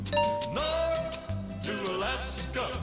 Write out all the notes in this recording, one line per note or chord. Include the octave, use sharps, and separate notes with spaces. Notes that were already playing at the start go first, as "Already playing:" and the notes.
D5 A#5